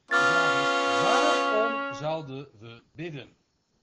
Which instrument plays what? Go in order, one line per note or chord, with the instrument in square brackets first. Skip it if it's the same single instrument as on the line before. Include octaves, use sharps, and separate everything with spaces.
[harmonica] B3 F4 [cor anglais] C#4 [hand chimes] D6 F6 A6